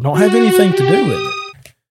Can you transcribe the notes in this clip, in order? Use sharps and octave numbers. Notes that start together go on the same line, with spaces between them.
F#4
G4
D#6